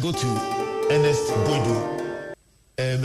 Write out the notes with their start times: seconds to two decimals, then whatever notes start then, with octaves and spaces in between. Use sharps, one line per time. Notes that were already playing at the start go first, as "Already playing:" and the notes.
0.14 G4
0.36 G4
0.51 G4
0.60 A4
0.83 A#4
1.06 A4
1.29 D2 C3 D#3 G4
1.52 F4
1.69 D#4
1.75 D4
1.98 G3